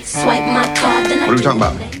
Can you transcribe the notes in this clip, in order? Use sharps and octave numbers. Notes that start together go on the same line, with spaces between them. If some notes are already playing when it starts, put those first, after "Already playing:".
D3
F4